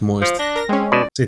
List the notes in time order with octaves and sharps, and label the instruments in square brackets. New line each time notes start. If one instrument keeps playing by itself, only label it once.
[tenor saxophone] F3
[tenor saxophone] D4 [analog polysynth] F#6 A#6
[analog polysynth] A#4 A#6
[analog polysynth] G#3 C#4 [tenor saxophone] C4
[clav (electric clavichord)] B2 [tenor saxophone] D5